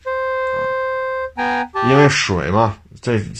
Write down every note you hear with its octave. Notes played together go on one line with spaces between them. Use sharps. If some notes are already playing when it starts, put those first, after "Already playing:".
C5
B3 G5 G#5 A#5
G4 A5